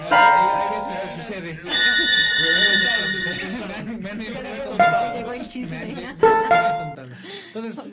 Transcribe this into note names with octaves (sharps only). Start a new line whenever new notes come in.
C5 D5 F5 G5 A#5 B5
F#6 A6 A#6
F5
A4
F5